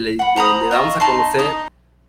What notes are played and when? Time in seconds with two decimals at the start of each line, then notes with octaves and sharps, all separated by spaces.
0.19 F#5 B5
0.36 C5 A#5 B5 D#6
0.71 F4 D#5 E5 C#6
1.00 D#4 A5 B5 C6
1.39 D#4 D#6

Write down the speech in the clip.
le, le, damos a conocer,